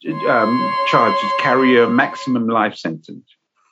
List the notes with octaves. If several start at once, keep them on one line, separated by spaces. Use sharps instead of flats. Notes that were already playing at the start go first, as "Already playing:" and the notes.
C#5 C6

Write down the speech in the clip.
um, charges carry a maximum life sentence,